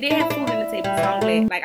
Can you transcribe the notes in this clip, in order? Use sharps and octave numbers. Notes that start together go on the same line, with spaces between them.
D4
E4
D4
E4
G3
E3
G3
A3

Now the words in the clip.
did have food on the table, so I'm glad. Like